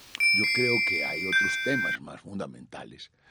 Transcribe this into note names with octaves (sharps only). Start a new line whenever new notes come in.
D7
C7
G6